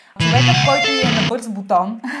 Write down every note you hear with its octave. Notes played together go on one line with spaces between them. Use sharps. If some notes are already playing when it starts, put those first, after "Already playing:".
E3
B2
C#2 F#5
F5
A4
F#2 D#3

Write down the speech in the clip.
човекът, който е на бърз бутон